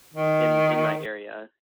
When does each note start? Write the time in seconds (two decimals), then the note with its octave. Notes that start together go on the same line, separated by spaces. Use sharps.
0.14 D#3